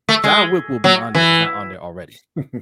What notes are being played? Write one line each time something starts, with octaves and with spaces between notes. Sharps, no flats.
A3
G#3
F#3
E3